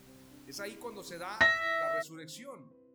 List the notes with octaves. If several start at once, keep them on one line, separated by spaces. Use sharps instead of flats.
E5 A#6